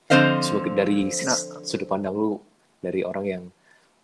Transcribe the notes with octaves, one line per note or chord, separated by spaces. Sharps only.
D3 F3 C4 C5 D#5 F5